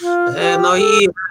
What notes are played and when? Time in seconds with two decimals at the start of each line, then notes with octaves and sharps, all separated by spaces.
0.01 F4
0.40 G4
0.77 A4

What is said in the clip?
e, no i...